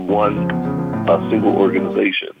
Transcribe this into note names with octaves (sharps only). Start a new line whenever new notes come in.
F2
C#3
F3
E2
C#3
F3
A2
F#3
B3
A#2
G3
A#3
G3